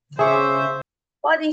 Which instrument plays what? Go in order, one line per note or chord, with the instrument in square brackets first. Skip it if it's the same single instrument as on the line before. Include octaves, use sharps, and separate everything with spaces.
[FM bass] C#3 [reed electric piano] G#4 C#6 D6 [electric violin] C5 [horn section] E5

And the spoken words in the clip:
Podem